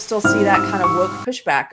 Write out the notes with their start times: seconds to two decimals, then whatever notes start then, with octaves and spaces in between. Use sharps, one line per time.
0.24 G#2 G3 C4 E4 F6
0.54 E6
0.84 C#6